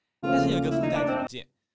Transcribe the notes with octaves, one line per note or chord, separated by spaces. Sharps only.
D#2 C#3 F3 A3 C#4 F4
E4
D#4
D4
C4